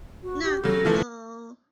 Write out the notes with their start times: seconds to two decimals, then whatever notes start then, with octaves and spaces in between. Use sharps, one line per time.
0.23 F#4
0.43 G4
0.64 C#3 F#3 A4
0.85 E3 F3 A3